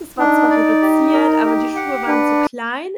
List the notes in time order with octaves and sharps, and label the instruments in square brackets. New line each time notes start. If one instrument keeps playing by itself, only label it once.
[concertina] D4 [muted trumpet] D#4
[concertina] D5
G4
A#4
G4
F#5
[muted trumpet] D4 [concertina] B4